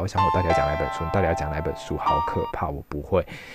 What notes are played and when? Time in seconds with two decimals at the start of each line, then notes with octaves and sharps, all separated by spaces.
0.18 A5 C6
0.50 E5 G5
2.06 A#5 D6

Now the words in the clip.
我想我到底要讲哪本书？你到底要讲哪本书？好可怕，我不会。